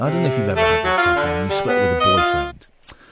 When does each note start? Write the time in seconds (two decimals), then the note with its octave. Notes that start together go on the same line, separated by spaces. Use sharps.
0.04 C3
0.55 A3
0.84 F#3
0.98 F4
1.16 D3
1.50 G3
1.67 B3
2.00 D#5
2.17 F4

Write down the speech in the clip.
I don't know if you've ever had this, Catherine. When you split up with a boyfriend,